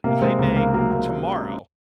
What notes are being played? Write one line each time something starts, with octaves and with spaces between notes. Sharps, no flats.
C3 A#3
G#3 C4
C#2 A#3
A#3
F#3 A#3
A#3